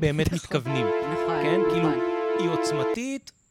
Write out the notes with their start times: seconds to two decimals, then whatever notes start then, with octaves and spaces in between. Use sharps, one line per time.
0.65 E4 F4 A4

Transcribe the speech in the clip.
באמת מתכוונים. נכון, כן? נכון. כאילו, היא עוצמתית,